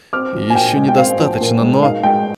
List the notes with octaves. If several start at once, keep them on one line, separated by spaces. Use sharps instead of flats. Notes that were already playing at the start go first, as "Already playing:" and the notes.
C4 D6 F6
F3
G#5
A#2 G5
G#3
G5
C4 F5
F3
A#2
G#3
D#4 F5
G#3 G5